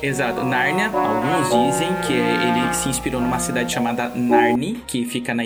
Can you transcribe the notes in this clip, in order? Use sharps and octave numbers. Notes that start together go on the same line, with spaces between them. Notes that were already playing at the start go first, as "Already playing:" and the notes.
Already playing: A#4 D#5 A#5
F#3
D#4 A#4 F5 B5 D6
F#3 D4 F#4 D5 F5 B5
F#3
F3 F#4 B4 D5 G#5
D4 F4 A#4
F4 A#4 D#5 G#5 D6
F3 A#4 D#5 A#5
B4 D#5 F#5
D#4 F#4 D5 G#5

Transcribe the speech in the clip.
Exato. Nárnia, alguns dizem que é- ele se inspirou numa cidade chamada Narni, que fica na